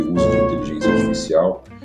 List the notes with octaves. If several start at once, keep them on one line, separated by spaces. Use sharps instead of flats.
C#2 B2 F#3 A3 C#5
B1 A2 E3 A3 C4 C5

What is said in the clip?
o uso de inteligência artificial